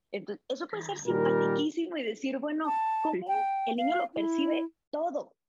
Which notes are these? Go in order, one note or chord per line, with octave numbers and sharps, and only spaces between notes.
A#2 D#3 G3 A#4
A5
G5
F5
E4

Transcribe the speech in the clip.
Entonces, eso puede ser ah. simpatiquísimo y decir, bueno, ¿cómo el niño lo percibe todo?